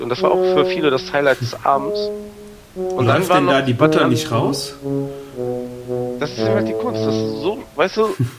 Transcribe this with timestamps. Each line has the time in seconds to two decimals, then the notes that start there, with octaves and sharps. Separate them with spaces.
0.19 F#3
1.74 G#3
2.76 F#3
3.80 D#3
4.31 C#3
4.83 C#3
5.35 B2
5.86 B2
6.38 A2
6.89 A2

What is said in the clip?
Und das war auch für viele das Highlight des Abends. Und dann läuft war denn da die Butter nicht raus? Das ist eben halt die Kunst. Das ist so, weißt du,